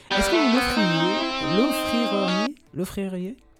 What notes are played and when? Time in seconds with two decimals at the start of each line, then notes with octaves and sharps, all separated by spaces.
0.11 G3 B3
0.19 A#3
0.26 B3
0.33 A3
0.54 B3 C4
0.77 D#4
0.98 D#4
1.19 E4
1.31 E4
1.42 D#4
2.28 C#4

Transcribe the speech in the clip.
Est-ce que vous l'offriez L'offririez L'offririez